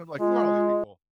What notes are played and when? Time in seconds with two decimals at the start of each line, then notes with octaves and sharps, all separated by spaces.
0.20 G#3 F4